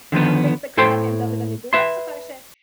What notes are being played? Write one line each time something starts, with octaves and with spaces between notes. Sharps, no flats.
D3 D#3 F3 B3
A2 A4 C5 G5 C6
B4 E5 C6